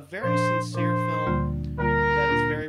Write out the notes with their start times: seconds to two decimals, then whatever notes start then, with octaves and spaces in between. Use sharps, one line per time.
0.23 A#2 F3 D4 C5
0.75 A#2 F3 D4 C5
1.26 D2 D3 G3 A#3 F4
1.79 D2 D3 G3 A#3 F4 A#4
2.30 A#2 A#3 D4 F4